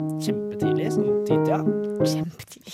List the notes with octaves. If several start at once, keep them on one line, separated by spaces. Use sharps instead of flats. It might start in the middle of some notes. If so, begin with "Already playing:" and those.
Already playing: D#3
G#3
D#3 F#4
F#4
G#3
G#4
D#3 A#4
G#3
D#3 C5